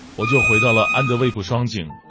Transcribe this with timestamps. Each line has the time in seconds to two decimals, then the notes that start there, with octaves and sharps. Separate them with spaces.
0.22 D#6